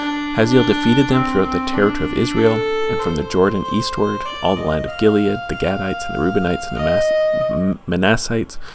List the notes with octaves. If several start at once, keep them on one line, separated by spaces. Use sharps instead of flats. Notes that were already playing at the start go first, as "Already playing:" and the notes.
Already playing: D4
D4
C4
C4
D4
A4
C5
C5
D5
D#5
F5
F5
D#5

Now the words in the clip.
Hazael defeated them throughout the territory of Israel, and from the Jordan eastward, all the land of Gilead, the Gadites and the Reubenites and the Mas- Manassites,